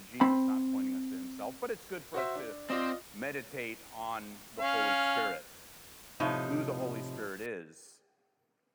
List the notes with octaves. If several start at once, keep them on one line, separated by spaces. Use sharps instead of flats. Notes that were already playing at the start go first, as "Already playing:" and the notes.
C4 B5
F#4 C5 E5
D4
C4 F4 C5 D5 D#5
C#4 F5
A2 C3 F3 D#4